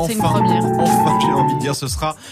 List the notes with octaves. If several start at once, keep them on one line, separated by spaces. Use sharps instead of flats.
B1 G#5
A#5
A3
A5
A3 G#5
F#3 G5
A3 G5
G#5
F#3
A5
F#3 B5
F#3 A#5
D3 A5
D3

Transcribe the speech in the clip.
C'est une première. Enfin, j'ai envie de dire, ce sera